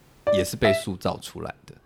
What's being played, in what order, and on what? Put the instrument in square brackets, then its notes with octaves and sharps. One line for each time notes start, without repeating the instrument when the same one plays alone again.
[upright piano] D5
E5